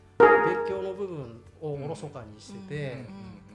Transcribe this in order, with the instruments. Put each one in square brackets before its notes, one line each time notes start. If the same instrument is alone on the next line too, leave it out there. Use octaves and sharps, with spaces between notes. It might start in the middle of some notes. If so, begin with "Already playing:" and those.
[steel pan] G#4 A#4